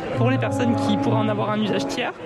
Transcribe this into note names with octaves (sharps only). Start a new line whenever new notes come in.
A#2 C4
G#2 C#4
A#2
C3
E3 C#4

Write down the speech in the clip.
pour les personnes qui pourraient en avoir avoir un usage tiers.